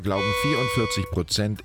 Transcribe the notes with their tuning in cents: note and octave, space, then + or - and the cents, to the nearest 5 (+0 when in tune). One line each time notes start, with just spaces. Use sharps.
B4 +0 C#6 +0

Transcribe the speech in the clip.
glauben 44 Prozent,